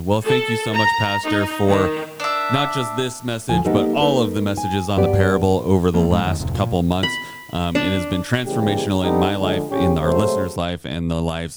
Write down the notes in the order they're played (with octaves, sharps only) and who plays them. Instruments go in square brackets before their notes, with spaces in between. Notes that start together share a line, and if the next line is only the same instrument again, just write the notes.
[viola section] A4
A#5
D#4
D#3
[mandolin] D4 E5
[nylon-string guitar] D2 F3 G#5
G#3 A#3 B3 D#4 G4 A4
A#3 D#4 A4 B4
G#5
G2 B3 G4 D5
[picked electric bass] F3 A#3
E1 G#2 G#3
F2 D#3
D1 F2 C3
A#2
[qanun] B5
D4
[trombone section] C#3 E3 G3 G#3 A#3 G4
G3 B3 D4 D#4 G4 A4
D3 F3 G#3
A1 C#3 F3 C#4 G4
C3 F#3 G#3 A3 C5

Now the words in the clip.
Well, thank you so much, Pastor, for not just this message, but all of the messages on the parable over the last couple months. Um, it has been transformational in my life, in our listeners' life, and the lives